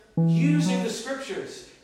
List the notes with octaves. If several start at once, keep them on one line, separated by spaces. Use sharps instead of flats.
E3
F#3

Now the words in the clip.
using the scriptures.